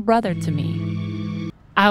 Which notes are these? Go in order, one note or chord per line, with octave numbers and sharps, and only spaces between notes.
G#2 E3 C#6
D6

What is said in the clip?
brother to me. I